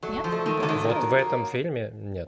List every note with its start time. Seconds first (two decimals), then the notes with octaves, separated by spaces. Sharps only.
0.03 F#3 A3
0.24 F3
0.32 A3
0.46 D#3
0.60 D3 F#3
0.69 D#3
0.90 A#3
1.19 A#3